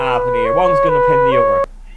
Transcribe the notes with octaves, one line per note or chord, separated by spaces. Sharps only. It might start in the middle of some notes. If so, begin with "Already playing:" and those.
Already playing: B4
C#5
B4
C#5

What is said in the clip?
happen here. One's going to pin the other.